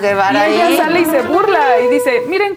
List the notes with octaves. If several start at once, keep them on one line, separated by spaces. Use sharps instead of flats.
G#4
G4
F4
E4
D#4
E4
D#4
E4
F4
G4
A4
B4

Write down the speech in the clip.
Guevara y ella sale y se burla y dice, miren